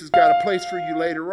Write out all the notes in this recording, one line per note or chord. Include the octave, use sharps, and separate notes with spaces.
F5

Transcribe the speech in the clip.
has got a place for you later